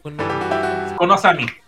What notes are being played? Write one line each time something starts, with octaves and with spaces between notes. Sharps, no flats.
G2 E3 G3 A4
G4
F#4
E4 G4
F#4